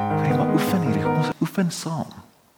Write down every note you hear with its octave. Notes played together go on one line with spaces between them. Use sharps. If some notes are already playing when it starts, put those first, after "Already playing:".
Already playing: G#2 G5
D#3
B3
G#3
G#2
D#3
B3 A#4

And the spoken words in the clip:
"Hoerie, maar oefen hierdie, kom ons oefen saam."